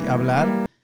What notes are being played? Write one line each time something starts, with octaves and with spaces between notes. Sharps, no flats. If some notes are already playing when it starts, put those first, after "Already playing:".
Already playing: E3 G3 A#3
G3 A#3